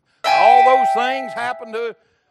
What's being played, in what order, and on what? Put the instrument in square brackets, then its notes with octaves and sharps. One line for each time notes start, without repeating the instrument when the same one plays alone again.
[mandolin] E5 G5 G#5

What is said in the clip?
all those things happened to